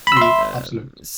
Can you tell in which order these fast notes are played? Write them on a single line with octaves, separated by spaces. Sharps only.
B5 E6 C6 E5